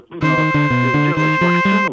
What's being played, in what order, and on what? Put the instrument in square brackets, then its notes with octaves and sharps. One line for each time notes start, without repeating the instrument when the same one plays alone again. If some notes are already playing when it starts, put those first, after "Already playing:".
[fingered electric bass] D#3 [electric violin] C5
[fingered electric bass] D#3
D3
B2
D3
[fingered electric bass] D#3 [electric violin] C5
[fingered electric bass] F3
G3